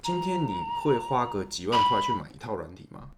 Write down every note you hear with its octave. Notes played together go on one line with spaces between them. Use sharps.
A#5
B5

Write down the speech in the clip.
今天你会花个几万块去买一套软体吗？